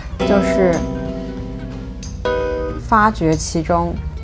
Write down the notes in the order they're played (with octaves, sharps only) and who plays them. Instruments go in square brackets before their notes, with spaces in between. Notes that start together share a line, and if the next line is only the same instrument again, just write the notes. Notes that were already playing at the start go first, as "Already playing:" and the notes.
[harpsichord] C3 D#3 [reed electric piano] F#3 G3 B3 [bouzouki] B4 E5
[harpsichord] D#2 [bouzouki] D#4 [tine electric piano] B4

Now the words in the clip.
就是发掘其中